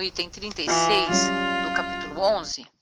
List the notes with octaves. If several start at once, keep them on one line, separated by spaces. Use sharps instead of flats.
E3 F4
F#3 G3 C#4 F4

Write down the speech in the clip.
item 36 do capítulo 11